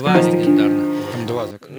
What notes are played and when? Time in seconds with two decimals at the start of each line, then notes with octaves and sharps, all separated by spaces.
0.07 F#3
0.14 D#3 F3 F4
0.47 D4